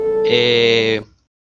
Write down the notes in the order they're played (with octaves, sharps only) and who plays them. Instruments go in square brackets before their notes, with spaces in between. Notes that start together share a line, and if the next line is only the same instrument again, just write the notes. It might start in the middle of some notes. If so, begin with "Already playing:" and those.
Already playing: [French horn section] E2 C#3 G3 A4